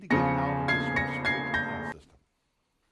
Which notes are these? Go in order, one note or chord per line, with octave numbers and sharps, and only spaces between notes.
E2 C#3 F3 A#6 C#7
G#6 C7
A#6 C#7
G#6 C7
G6 A#6